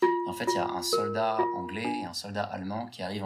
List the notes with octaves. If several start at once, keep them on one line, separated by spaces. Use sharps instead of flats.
F4
F4
A#4
F4
D4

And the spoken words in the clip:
Et en fait, il y a un soldat anglais et un soldat allemand qui arrivent